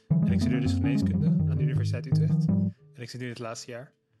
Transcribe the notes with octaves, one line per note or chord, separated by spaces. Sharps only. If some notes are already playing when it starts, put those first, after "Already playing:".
D3 E3 F#3
G#3
F#2 F3 G3
A3 B3
D3
A#3 C4
F#2 A#3 C4
D3 B3 C#4
G#3
F#2 F3 G3
F3 G3
D3
E3 F#3
F#2 D#3
D3
G#2
G#2 D#3
D#3 F3
G#2 F3 G3